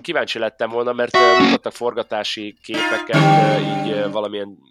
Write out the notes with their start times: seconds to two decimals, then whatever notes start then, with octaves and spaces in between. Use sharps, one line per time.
1.15 F#4 E5
1.41 A#3 C#4
2.74 D#4 F4
3.13 D3 G3 C#4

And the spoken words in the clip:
kíváncsi lettem volna, mert mutattak forgatási képeket így valamilyen